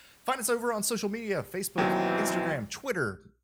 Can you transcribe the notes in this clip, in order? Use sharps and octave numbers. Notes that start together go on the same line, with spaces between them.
D#2 B2 E3 F#3 C4 G5